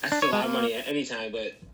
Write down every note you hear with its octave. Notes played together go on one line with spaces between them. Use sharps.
D4
C#5
G#3
A#3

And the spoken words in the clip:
That's a lot of money at any time, but